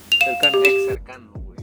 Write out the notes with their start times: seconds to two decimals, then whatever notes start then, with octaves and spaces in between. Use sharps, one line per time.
0.12 F7
0.21 F5 E7
0.43 F7
0.54 G4
0.65 E7